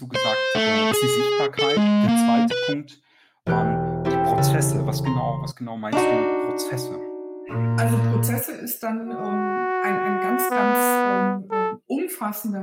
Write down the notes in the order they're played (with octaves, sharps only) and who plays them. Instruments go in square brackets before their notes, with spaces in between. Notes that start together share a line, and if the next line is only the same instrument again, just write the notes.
[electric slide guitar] C5
A3
G#4
A4
G#3
A#3
B4
[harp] E1 E3 G4 F#6 D7
C4 E4 G4 A4
C#3 A4
A#5 C6
[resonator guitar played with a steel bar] D4 D#4 F#4
[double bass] A#2
[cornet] F#4
B3
A4